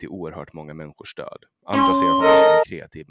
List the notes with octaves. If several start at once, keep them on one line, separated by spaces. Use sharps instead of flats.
C#4 C6
A4 A#4 D#5